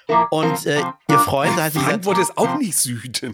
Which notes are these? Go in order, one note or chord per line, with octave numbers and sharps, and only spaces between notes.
A#2 F3 A#3 E4 A#4
F3 C4 F4 A#4
C3 F3 C4
G3 D4 F4 A#4
E3 A#3 F4
D3 F3 C4 G4
A#2 F3 A#3
C3 F3 C4